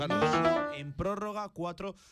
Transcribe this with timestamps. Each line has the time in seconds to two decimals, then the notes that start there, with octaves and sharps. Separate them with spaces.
0.10 D4
0.22 D#3
0.33 E3
0.45 E4
0.56 D4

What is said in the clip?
domingo en prórroga 4